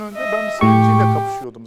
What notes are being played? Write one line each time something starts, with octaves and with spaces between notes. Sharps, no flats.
D#5 E5
A2 G4 C#6